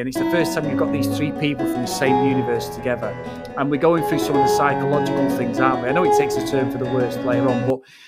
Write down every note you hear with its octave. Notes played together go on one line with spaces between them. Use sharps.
F#3 E4
B3
G#2 C#4
G#2
B3
B3
B3 E4
F#4
F#3
F#4
B2 G#4
E2
E2
B2
E2 B4
B3
B3
E2
E2 G#4
E4
E2 F#4
G#4
F#3
C#3
F#3 G#4
E4
B3 C#4
B3
B3
E4
E2
F#4
E2 G#4
G#4
E2
F#4
B2 E4
C#4
B2
E2 C#4
B3
E2
C#4
B2 C#4
B3